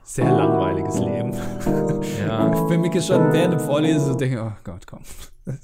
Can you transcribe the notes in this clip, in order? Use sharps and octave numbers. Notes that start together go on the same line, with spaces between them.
D#3 G#3 C#4 E4 F#4
G4
E4 F#4
A#2 G3 B3 D4
D3 G3 A#3 D#4 F4
E3 A3 C#4 E4
C3 D#3 G#3 B3 D#4 A4 B4
F3 A#3 C#4 E4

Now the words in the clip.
Sehr langweiliges Leben. Ja. Wenn ich schon während dem Vorlesen so denke, oh Gott, komm.